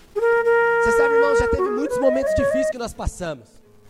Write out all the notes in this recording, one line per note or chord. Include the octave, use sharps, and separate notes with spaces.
G#4
A#4
A#4
F#4
G#4
A#4
C#5
B4
D#5
E5
C#5
D#5
C#5
D#5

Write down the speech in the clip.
Você sabe, irmão, já teve muitos momentos difíceis que nós passamos.